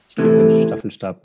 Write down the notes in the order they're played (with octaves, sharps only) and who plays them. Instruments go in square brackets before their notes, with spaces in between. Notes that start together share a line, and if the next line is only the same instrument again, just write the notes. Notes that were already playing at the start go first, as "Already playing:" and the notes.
[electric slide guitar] A2 C3 E3 [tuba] A3